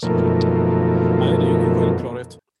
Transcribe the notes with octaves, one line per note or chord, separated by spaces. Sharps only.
F#2 B2 D#3 F3 A3 A#3